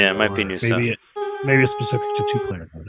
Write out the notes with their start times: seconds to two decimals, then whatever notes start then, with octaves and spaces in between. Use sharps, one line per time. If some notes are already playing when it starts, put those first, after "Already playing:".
0.07 G4
1.16 G#4
1.22 G4
1.29 G#4
1.35 G4
1.46 G#4
2.36 G4